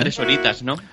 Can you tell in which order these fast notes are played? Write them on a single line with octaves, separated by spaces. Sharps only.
A#3 E4 F#4